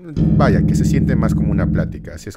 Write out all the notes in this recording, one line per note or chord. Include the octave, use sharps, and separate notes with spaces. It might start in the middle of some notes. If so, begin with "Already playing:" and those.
A1 D2 G#2